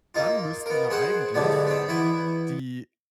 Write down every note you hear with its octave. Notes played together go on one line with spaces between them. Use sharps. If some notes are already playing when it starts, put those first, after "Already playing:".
A#3 D#4 F4
B3 A#4
C4 G#4 C5 F#5
B1 G#2 D3 G3 B3
B3 C4
E3 B3 E4